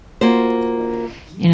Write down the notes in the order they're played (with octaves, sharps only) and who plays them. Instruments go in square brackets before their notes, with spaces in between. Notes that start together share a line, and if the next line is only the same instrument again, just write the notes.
[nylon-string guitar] A#3 F4 F#4 C5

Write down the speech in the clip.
In